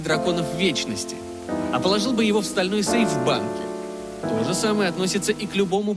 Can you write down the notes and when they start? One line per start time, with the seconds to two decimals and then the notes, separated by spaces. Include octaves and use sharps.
0.11 F3 A3 C4 F4
1.49 E3 G3 B3 D#4
2.86 F#3 A3 D4 F4
4.23 D#3 G#3 B3 E4